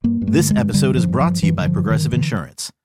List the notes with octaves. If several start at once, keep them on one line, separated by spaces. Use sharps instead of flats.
G2 A#3
G2
A3
D3
G#3
G2
D3 G3
G2
F3
G2
F3
G2
G2 E3
D3 F#3
F3
G2
D#3
D3
D3 E3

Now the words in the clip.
This episode is brought to you by Progressive Insurance.